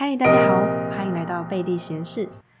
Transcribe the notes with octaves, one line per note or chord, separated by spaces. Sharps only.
A#1 C3 A#4 D#5 D7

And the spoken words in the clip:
嗨，大家好，欢迎来到贝蒂实验室。